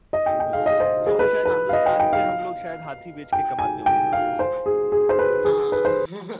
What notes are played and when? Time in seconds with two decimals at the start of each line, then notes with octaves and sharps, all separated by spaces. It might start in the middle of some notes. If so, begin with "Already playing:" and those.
0.13 D#5
0.26 G5
0.40 G5
0.53 F5
0.66 D#5
0.80 C5
1.06 G#4
1.19 B4
1.46 B4
1.69 F5
1.73 D#5
1.86 G5
2.00 G5
2.13 F5
3.33 G5
3.59 G#5
3.86 G5
4.13 F5
4.39 C5
4.66 G#4
4.92 G#4
5.09 C5
5.19 B4
5.45 G#4
5.72 B4
5.85 C5